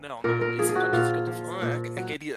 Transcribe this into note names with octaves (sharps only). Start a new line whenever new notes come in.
A#2 A#4
A#4
F3 G#4
G#4
F#4
A#2 F4
F3
A#2
F#3